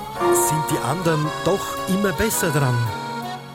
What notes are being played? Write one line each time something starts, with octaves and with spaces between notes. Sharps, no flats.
F4 A#5 D6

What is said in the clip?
sind die anderen doch immer besser dran?